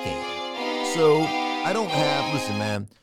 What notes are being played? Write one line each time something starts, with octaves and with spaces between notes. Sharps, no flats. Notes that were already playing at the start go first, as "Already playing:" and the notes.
Already playing: C4 F4 G#4
D5
B3 D#4 G4 F5
B3 D#4 G4
C4 D#4 G#4 G5
G#5